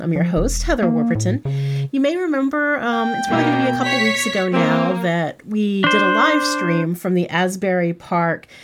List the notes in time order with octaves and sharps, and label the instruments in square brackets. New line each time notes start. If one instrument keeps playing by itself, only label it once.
[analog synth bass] F3
E1
A#3
A2
C#3
[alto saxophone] G5
[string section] B2 A#3
C#5 B6
[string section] A#3 [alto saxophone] C4
[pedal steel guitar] D4 C5